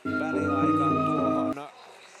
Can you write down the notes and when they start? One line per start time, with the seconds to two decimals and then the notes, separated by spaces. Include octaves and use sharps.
0.05 G#1 F6
0.33 G2
0.47 D#6
0.61 D#3
0.90 G#1
1.18 G#1